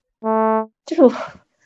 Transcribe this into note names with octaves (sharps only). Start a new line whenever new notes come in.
A3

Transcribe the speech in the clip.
就是，